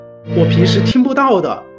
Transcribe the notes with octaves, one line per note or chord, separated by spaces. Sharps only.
A2 E3 A3 A#4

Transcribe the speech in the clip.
我平时听不到的